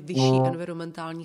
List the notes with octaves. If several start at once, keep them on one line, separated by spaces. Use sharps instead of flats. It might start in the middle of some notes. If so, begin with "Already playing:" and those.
C3